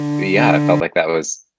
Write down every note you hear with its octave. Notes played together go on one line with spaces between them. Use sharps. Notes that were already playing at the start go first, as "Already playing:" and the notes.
Already playing: D3
D3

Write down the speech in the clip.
yeah, I felt like that was